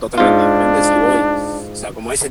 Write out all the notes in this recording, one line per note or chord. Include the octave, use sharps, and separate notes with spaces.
G#2 D4 F4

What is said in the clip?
totalmente diferentes y voy. O sea, como ese